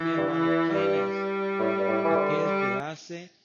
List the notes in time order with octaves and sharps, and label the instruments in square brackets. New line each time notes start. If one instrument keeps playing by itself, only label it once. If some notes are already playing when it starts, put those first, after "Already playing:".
Already playing: [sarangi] E3
[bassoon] G2
[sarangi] E3
[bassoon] E2
[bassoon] G2 [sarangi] G3
[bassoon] A2
G2
A2
E3
D3
[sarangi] G3